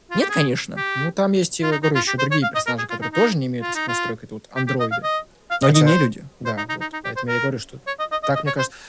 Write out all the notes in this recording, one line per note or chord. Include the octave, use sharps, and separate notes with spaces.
F4
G4
G#4
G4
F4
D#4
D#4
F4
G4
C5
C#5
F5
D#5
A#4
G#4
F4
D#4
D#4
F4
D#4
F4
G4
G4
D#5
F5
D#5
F5
D#5
D#5
C5
C5
D#4
D#4
D#4
D#4
G4
C5
A#4
C#5
D#5
D#5
D#5
D#5
C#5
C5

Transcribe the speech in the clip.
Нет, конечно. Ну, там есть, я говорю, еще другие персонажи, которые тоже не имеют этих настроек. Это вот андроиды. Но Хотя, они не люди. Да, вот. Поэтому я и говорю, что так, мне кажется...